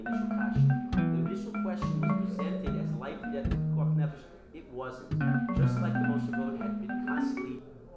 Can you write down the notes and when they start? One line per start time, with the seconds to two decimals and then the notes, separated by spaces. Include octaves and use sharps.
0.06 A#3
0.13 G#3
0.31 G#3
0.41 A#3
0.55 C#3
0.70 B3
0.92 F#3
0.97 E3 B3
1.26 G#3
1.54 G#3
1.82 D#3 F#3
2.03 G#3
2.10 F#3
2.39 F#3
2.66 D#3 G#3
3.23 A#3
3.45 E3
3.51 D#3
5.11 D#3
5.20 C#3 A#3
5.28 B3
5.34 A#3
5.49 F#3
5.56 C#3
5.62 B2
5.77 G#3
5.95 B3
6.04 A#3
6.33 A#3
6.61 G#3
6.89 B3
7.08 B3
7.17 C#4
7.37 F#4